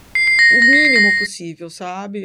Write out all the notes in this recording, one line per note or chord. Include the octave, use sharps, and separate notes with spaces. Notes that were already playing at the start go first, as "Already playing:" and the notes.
C7
C7
A#6
A#6
C7
C7
A#6